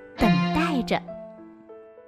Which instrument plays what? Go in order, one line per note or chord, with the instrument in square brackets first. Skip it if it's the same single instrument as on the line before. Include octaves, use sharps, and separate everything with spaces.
[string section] F3 F4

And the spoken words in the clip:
等待着。